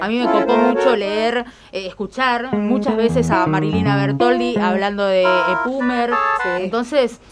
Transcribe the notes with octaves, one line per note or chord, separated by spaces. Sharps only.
C#4 E4 F4 A4
A3 F4 A#4 C5
F#4 A4 A#4 C#5
D#4
G#3
A3
E2
E4
D#3
F#2
C#3
F4
G#3
E4 F4 A#4
B4 D5
G#4 A4 C#5 A5
B4 F#5 A5 C6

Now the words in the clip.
A mí me copó mucho leer, eh, escuchar muchas veces a Marilina Bertoldi hablando de Epumer. Sí. Entonces,